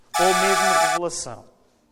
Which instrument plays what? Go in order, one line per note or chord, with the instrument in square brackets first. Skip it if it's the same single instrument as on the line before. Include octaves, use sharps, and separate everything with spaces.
[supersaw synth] E5 F#5 G#5 D6 A6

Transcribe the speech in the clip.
ou mesmo Revelação,